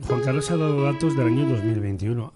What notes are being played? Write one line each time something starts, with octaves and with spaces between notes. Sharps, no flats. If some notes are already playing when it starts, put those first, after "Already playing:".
G#4
E4